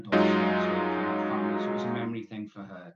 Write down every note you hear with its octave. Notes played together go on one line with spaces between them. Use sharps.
F#2 F#3 G#3 D#4 F4